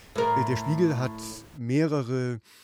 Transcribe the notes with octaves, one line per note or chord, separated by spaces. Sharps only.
A2 A#4